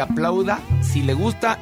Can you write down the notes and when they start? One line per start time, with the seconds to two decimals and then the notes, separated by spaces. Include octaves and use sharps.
0.10 A#3
0.70 F#2 C3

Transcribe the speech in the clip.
aplauda si le gusta